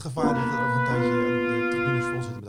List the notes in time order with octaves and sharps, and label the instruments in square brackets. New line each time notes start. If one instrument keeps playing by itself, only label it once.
[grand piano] B3
[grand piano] A#3 [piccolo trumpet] B4
[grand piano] B3 [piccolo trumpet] F4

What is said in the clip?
gevaar dat het over een tijdje alle de tribunes vol zitten met